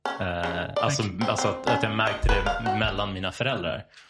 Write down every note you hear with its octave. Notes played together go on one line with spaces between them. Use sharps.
C#4
C#3
D5
C4
C4
C#4
D#5
B4
F5
F#4